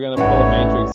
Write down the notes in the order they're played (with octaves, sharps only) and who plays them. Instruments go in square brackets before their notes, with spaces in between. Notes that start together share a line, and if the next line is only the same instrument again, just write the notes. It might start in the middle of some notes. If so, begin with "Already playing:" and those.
[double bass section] A1 G#2 [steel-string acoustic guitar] C#3 E3 G3 [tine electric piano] C#4 F#5 [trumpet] C#5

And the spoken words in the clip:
gonna pull a Matrix